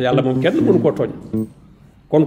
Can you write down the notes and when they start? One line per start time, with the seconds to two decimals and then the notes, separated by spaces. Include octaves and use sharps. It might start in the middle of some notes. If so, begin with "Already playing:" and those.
0.12 D3
0.35 C3
0.60 A#2
1.33 A2